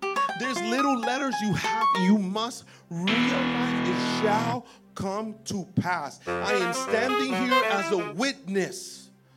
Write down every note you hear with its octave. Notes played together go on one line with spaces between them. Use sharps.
G4
C#5
G5
C#5
F4
D#6
G#5
G#5
A4
C#6
A#4
B2 E3
F2
B3
A#3
C4
G2
G#4
F#3
C5
A3
E4
G#3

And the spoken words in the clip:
There's little letters you have, you must realize it shall come to pass. I am standing here as a witness.